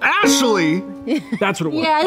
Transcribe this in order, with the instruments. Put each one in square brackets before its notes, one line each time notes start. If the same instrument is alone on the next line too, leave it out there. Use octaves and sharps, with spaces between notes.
[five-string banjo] C#4 A#4